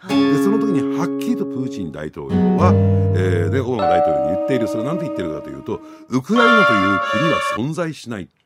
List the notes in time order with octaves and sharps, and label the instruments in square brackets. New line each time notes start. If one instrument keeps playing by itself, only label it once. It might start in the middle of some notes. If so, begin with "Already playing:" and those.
[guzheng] C#3 C#4 A5
[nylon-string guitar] F#3 G#3 B3 E4 F#4
G2 D#3 C#4
[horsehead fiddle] D#4 [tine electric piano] D5 [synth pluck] F#5 E6
[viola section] D5 F5 [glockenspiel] C#6 E6 F6
[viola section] C#5 D5